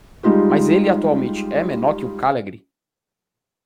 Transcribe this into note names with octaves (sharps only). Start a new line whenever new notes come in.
G3 G#3 D#4 F4 G4